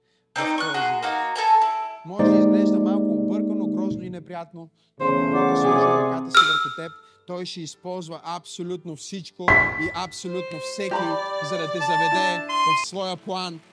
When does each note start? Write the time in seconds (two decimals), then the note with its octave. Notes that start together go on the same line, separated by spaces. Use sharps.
0.36 C4 D#4 A4 D5
0.58 C#6 F#6
0.74 F#4 G#4 A#5 C6
1.03 A#3 D#4 F#4
1.36 A4 G#5 A#5
1.62 E4
2.19 G#3 A#3 D#4 G4 C5 D5
5.00 E2 A2 C#3 C5
5.33 D5 F#5 D6
5.64 C3 G#4
6.35 E6 F6
9.48 B6
10.26 C5
10.91 G4 D5 A#5 B5
11.81 A5
12.12 D4 E4
12.49 C6 D#7